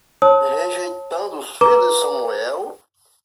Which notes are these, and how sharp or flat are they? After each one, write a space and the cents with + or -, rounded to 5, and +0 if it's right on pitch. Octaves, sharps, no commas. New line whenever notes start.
C#5 -25 A5 +0 D#6 +45
B4 -15 A#5 +5 D6 -10